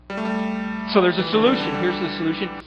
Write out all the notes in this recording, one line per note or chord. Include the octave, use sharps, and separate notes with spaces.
G3
A3
G3
E3
D3
G3
D3
G3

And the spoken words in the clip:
So there's a solution. Here's the solution.